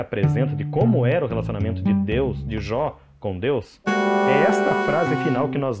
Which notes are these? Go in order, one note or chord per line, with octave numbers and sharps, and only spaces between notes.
D3
B2
A1
F#2
G3
C#2
D2 G3 G#3 A#3 F#4
C3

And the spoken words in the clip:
apresenta, de como era o relacionamento de Deus, de Jó com Deus, é esta frase final que nós